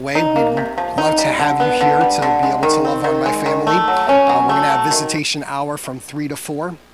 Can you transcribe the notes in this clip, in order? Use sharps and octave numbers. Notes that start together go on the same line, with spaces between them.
D#4
A#3
C3
F3
D#4
G3
D3
B3
D3
G3
D3
G#3
D#3
C4
D#3
G#3
D#3
A3
F#3
C#4
F#3
A3
F#3
D#3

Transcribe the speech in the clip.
way, we'd love to have you here to be able to love on my family. Uh, we're going to have visitation hour from 3 to 4